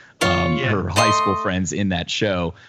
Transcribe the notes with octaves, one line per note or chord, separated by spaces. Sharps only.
F4 C#5
A3 D#5 C6